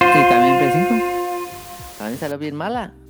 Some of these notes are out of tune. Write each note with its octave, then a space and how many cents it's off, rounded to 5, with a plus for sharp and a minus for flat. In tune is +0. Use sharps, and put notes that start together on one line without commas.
F4 +25 C5 +0